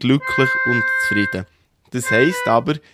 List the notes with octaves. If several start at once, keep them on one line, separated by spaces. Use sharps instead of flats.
C5
C5
B4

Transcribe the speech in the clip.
glücklich und zufrieden. Das heisst aber,